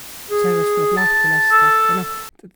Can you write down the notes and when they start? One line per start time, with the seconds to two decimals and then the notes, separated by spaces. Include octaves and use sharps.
0.31 G#4
0.97 A5
1.51 A4